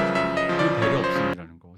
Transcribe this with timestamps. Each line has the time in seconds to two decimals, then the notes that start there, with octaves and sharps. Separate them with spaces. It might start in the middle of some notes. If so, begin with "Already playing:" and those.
Already playing: F#2 C#3 F3 A#4 B4 E5
0.15 F#2 E5
0.37 D#5
0.49 C#3 F3
0.59 D5
0.82 F#2 C#5
1.04 C5
1.15 C#3 F3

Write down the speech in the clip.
거지. 그 배려 없음이라는 거.